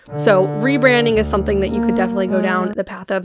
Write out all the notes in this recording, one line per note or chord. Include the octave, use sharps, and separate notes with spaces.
D3
D2
A#3
G#3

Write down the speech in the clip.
So, rebranding is something that you could definitely go down the path of.